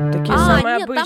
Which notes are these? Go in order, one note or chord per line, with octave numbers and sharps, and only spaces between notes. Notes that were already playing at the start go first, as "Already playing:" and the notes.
Already playing: D3
D2 F3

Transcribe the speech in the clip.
Такие а, самые нет, обычные.